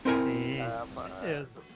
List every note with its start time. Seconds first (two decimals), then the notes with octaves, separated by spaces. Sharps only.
0.05 C4 E4 A#4 G#5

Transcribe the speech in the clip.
De- Sim, Ah, com certeza.